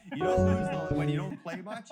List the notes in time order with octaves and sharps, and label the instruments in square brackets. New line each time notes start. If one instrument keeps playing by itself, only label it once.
[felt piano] F#4 C#5
[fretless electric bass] F#2 F#3 G#3
D#3
D3